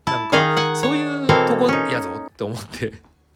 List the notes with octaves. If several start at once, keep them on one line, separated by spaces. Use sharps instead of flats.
E4 A5
D#3 D#4 G#4 D#5 F5 G#5
F#5 G#5
C#5
B2 E3 A#3 C4 A4 F5
C#4 D#4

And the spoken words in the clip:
なんかそういうとこやぞって思って。